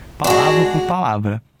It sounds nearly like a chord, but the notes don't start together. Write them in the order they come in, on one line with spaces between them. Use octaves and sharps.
D4 F#4 G#3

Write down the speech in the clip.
palavra por palavra.